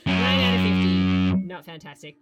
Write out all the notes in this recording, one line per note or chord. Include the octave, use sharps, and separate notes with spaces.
F#2 C#4